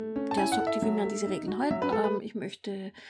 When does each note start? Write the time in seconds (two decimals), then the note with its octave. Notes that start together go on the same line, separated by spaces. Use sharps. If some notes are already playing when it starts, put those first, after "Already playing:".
Already playing: A3
0.16 C#4
0.31 A5
0.37 E4 G#5
0.52 F#5
0.60 A4
0.67 E5
0.82 F#3
1.04 A3
1.27 D#4
1.48 F#4
1.71 F#3 E5
1.82 B4
1.92 A3 A4
2.04 B4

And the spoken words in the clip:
der sagt, ich will mir an diese Regeln halten, ähm, ich möchte